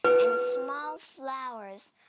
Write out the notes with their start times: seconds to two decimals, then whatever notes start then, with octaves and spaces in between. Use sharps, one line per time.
0.04 B4